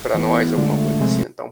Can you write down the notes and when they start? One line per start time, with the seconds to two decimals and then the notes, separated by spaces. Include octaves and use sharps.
0.14 E3 A3 B3 E4
0.57 D3 G#3 A3 D4 F4
1.00 C3 F3 G#3 C4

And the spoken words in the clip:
para nós, alguma coisa assim. Então